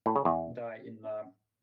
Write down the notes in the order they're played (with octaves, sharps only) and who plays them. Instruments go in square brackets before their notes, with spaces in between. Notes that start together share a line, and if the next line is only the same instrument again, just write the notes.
[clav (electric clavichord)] A2
C#3
E2